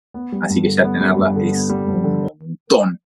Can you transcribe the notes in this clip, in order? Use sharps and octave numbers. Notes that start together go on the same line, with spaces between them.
B3
G3
G2
D3
B3
G3
G2
D3
B3
G3
G2
D3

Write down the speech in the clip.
Así que ya tenerla es un montón.